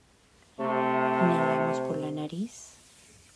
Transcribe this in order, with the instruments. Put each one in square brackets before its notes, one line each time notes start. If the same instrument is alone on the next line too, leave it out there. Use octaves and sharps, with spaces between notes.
[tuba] C3 [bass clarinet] A3